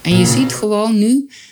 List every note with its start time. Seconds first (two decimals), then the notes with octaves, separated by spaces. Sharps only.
0.11 A#2
0.25 C#3
0.32 B2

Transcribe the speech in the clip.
En je ziet gewoon nu